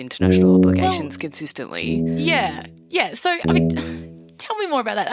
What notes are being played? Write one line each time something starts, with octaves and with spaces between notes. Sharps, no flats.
F#2
E2
E2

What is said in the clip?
international obligations well, consistently. Yeah. Yeah. So I mean tell me more about that.